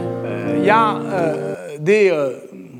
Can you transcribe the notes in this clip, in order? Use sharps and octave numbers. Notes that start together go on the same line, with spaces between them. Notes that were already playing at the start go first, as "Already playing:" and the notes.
Already playing: A#2 F3 C4
D3 A#3 D4
D3 A#3 G4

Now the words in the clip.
euh, il y a des,